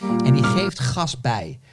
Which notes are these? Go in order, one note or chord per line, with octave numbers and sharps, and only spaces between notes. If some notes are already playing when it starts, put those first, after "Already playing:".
Already playing: G3 A#3 A#5 D6
A#2
A#2
A#3 D6 F6